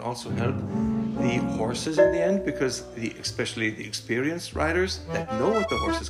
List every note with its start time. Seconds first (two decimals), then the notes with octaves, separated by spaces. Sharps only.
0.23 G1 E2 A2 C3
0.65 A#2 C#3 G3 A3
1.12 B1 C3 F3 G3 A#3 C#4
1.51 E2 A#2 F3 A3
1.97 E4 F#4 D5 D#5
5.07 E3
5.27 C4
5.53 E5
5.68 C#6
5.87 E4